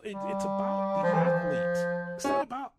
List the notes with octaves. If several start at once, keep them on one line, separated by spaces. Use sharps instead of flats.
G3
F3
E3
F3
C#4